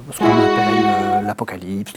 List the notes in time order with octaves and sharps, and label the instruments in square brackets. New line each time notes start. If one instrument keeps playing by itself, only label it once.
[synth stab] G#3 E4 [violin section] F#4
[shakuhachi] F#5